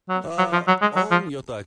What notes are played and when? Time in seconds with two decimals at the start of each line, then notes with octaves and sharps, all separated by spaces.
0.09 F#3
0.38 F#3
0.52 F3
0.67 F#3
0.81 G#3
0.96 F#3
1.11 F3